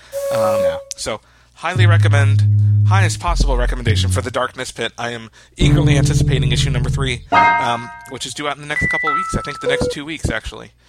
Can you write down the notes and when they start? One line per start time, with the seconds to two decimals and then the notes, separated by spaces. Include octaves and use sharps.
0.14 C#5
1.76 G#2
3.28 F1
3.87 F#2
5.61 E1 C2 D3
7.32 F5 A#5 D#6 G6 C7
8.76 B6
9.07 E6
9.66 B4